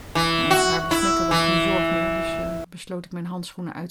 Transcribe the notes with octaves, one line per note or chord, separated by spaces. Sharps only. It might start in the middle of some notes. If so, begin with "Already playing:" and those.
E3
F#4
E4
E3